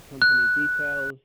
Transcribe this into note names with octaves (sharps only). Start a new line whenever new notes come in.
F#6